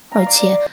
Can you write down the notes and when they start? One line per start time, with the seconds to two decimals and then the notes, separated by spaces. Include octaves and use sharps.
0.12 A#5
0.19 F5
0.27 D5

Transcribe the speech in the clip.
而且